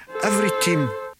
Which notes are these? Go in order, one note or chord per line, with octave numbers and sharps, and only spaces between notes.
A4 C5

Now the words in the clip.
Every team